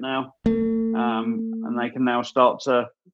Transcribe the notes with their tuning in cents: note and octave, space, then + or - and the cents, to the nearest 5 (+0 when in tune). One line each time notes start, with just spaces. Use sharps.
A3 +45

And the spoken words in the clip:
now, um, and they can now start to